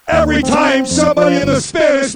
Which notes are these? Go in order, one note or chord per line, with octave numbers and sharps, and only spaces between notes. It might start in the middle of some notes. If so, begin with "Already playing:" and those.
D#2
C4
F2
F3
G1